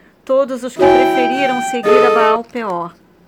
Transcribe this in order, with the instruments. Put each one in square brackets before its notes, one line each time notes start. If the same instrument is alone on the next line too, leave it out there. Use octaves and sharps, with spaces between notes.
[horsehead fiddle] E4 G5 [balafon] F#4 C#5 G#5
[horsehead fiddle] G5
[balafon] G#4 [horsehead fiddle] A4 D#5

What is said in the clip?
todos os que preferiram seguir a Baal Peor.